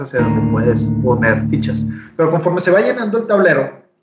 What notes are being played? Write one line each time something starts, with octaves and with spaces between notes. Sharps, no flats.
D2 A2 D#3 A#3 D4 A#5